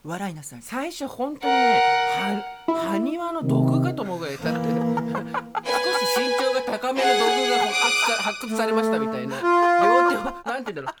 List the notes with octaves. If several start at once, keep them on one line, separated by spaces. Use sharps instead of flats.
A#4 F#5
E4
C3 D#3
E3 A#3
B4 G#5
G#4 F#5 F#6
D6 D#6 F#6
A3
F4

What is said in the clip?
笑いなさい。最初本当にねは埴輪の土偶かと思うぐらい立ってる少し身長が高めの土偶が発掘さ発掘されましたみたいな両手をなんて言うんだろう。